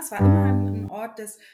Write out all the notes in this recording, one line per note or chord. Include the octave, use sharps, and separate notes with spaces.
G2